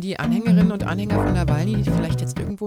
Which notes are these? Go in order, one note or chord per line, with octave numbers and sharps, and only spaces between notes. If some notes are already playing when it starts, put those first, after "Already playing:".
A#3
F3
G3
D1
G1
C2
B2
C2
A1
B2
E1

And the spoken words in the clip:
die Anhängerinnen und Anhänger von Nawalny vielleicht jetzt irgendwo